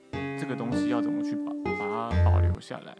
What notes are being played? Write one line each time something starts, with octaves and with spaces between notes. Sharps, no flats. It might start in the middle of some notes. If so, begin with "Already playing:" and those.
C#3
D4
G#4
F2